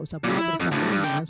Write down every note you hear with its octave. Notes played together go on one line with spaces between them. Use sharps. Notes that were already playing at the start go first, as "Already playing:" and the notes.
A#2 C#3
E4
F2
D2 A2
G2
D3 G5